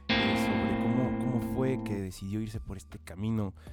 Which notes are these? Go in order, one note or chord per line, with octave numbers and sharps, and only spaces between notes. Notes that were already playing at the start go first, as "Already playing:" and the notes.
A2 A#3 C4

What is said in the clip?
eh, sobre cómo, cómo fue que decidió irse por este camino